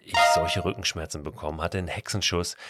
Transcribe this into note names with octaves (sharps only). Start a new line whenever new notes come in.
D#5 F5 A#5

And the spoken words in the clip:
ich solche Rückenschmerzen bekommen, hatte einen Hexenschuss,